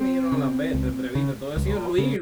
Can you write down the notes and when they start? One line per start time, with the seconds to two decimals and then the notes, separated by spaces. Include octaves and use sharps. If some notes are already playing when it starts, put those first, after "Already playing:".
Already playing: C4
0.32 C#3
0.74 C#2
1.15 C#3
1.57 C#2
1.98 C#3